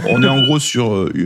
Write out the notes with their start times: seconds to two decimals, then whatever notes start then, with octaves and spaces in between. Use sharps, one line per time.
0.07 D#7
0.14 F6
0.21 F#7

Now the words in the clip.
on est en gros sur